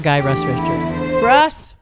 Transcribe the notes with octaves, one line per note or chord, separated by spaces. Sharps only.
E2 D3 A3 G4
E4
C5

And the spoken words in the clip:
guy Russ Richards. Russ